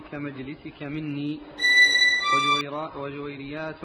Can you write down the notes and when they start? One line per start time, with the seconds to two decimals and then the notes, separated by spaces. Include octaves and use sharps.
1.61 B6
2.23 D6